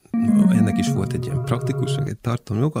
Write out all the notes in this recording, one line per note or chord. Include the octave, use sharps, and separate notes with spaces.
A#3
G#3
F#3
A#3
A#3
C#3
B2
B2
C#3
B2
C#3
B2
C#3
B2
C#3
B2
C#3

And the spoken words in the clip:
ennek is volt egy ilyen praktikus, meg egy tartalmi oka.